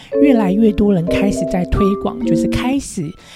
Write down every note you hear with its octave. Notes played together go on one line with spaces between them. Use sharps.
C#4 A4 C#5
C4 G4 A#4 B4 D5 D#5
E5
G4 D6
A#3 E4 C5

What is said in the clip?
越来越多人开始在推广，就是开始